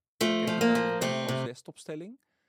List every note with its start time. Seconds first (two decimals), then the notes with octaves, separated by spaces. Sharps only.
0.21 F3 A3
0.47 F3
0.61 A#3
0.75 F3
1.01 C3 A3 C4
1.28 C3